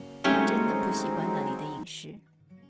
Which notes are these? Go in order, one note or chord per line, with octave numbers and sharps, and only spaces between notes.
F#3 G#3 A3 C4 C#4 D#4 G4